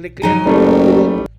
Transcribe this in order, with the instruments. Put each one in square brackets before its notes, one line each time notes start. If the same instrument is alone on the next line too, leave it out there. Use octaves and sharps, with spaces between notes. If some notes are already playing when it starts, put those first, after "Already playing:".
[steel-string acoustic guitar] F#3 D#4 G#5
[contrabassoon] F#1 [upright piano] G3 A3